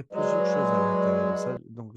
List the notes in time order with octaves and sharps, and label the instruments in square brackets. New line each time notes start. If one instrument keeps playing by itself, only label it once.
[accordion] F#3 G#3 [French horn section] B4 D5